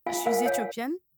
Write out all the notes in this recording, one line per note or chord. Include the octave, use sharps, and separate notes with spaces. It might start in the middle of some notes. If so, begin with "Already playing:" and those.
F4 F5 G#5
A#4 F5 G#5
C#5 F5 G#5